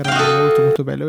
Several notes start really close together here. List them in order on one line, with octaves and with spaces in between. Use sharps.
G5 F5 F#4 D#5 A4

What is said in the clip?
era molto molto bello.